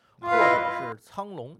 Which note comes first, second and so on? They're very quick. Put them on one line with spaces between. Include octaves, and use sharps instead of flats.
F4 F5 B4 E4 D#5